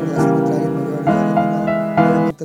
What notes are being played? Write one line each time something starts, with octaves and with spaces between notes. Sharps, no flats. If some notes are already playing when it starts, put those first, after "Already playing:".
Already playing: C#3 E3 G3 A#3
C#3 E3 G3 A#3
E3 G#3 B3 F5
F5
E5
E3 G#3 B3 F5